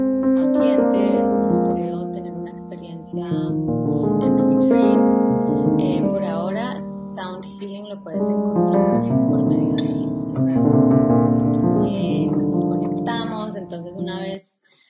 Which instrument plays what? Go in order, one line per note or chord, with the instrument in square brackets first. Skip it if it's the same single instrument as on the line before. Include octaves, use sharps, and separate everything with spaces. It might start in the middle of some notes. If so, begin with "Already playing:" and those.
Already playing: [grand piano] G#3 C4
C4
D4
D4
C4
A#3
G#3
A#3
G#3
F3
F3
D#3
D#3
A#2
D3
G#3
C4
C4
C4
A#3
G#3
A#3
C3
D3
D#3
G3
G3
G#3
F3
G3
A#2
C3
D3
D#3
C3
A#2
D3
C3
C3
A#2
A#2
D3
F3
G#3
G3
G3
F3
D3
D#3
D3
F3
F3